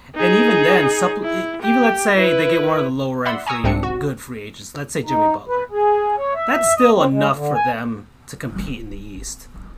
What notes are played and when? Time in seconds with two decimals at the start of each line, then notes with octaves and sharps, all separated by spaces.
0.15 D#4 G#4
1.23 E4
1.62 G4
2.17 E4 B4
3.25 D5 E5 F#5 B5 C6 E6
3.47 G#5 A#5 C#6 D#6 E6
3.63 C2 G#2 C3 C4 D4 C#7
3.83 F#4
5.06 D#4
5.48 B4
5.71 G#4
6.18 C#5
6.35 E5
6.76 D#5
6.95 C4
7.12 G#3
7.34 D3
7.55 G#5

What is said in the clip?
and even then, supple- even let's say they get one of the lower end free good free agents. Let's say Jimmy Butler. That's still enough for them to compete in the East.